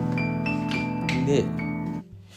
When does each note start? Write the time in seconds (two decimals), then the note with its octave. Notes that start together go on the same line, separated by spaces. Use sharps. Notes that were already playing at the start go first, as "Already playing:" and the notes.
Already playing: E2 B2 A3 D4
0.17 A3 D7
0.45 D4 E7
0.74 B2 D7
1.02 E2
1.31 A3
1.59 D4 C#7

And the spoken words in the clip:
い、で